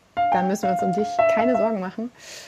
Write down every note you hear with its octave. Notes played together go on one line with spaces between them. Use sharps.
F5
G5
F5
F5
F5
E5
E5
E5